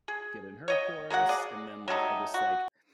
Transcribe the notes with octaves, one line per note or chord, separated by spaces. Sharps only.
G#4
C#5 D#5 G5
G#3 A#3 F#4 F#5
G#4 D5
F#3 G3 A3 D#4
F#4